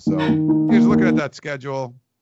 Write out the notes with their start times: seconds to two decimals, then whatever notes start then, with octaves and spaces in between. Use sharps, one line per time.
0.06 D#3
0.28 D#3
0.48 D#4
0.69 A#3
0.90 D#3